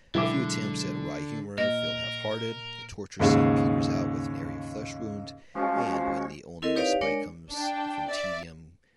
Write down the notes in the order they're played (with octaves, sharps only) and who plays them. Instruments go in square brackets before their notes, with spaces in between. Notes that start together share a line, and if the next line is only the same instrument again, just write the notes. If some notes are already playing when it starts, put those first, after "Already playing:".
[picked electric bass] B2 F#3 G#3 [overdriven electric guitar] D3 [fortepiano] E4 E5 D6
[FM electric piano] A#2 [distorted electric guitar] A#4 [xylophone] D#5
[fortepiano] D#2 G#2 C#3
[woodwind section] F3 [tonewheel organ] G#3 C#4 F#4
[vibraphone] C4 E4 A4 A#4 D#5
D#4 G4 B4 C#5 D5 F5
G#3 D4 A#4 C#5 D5
[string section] D4 G5
D5 E5